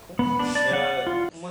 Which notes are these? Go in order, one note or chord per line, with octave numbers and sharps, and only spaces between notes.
B3
D4
D5
F#5
F4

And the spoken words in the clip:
con. Mais euh, moi,